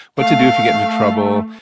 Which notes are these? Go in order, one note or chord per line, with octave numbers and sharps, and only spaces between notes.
A3 F5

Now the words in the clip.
what to do if you get into trouble,